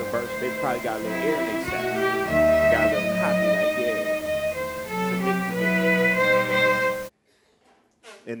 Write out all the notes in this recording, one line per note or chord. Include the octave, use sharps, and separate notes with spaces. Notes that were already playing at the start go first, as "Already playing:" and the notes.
Already playing: G2 E3 G3 B3 C5
D#3 A3 E4
C3 F#3 C4 E4
B2 A3 E4 F#4
G4
D#2 D#3 G3 D#4 E5
A2 F#3 B3 E4 D#5
A2 G3 D#4
E2 D#3 A3 D#5
C5
C3 F#3 B3 A4
G4
B2 F#3 B3 E4 B4
B2 G3 D#4 C5
C5